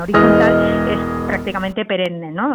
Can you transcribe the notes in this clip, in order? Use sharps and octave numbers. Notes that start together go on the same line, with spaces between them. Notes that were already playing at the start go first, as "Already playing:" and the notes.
E1 E3 G#3 D#5 F6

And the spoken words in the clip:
horizontal, es prácticamente perenne, ¿no?